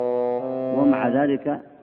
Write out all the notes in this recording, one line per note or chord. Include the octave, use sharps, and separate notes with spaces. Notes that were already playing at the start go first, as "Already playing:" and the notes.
Already playing: B2
C3